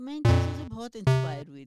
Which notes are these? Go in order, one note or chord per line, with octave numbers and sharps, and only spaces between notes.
F2 A#2
C3